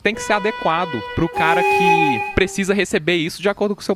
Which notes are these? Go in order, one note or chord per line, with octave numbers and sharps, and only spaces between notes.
B4
G4 G#5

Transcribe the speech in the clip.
Tem que ser adequado pro cara que precisa receber isso de acordo com o seu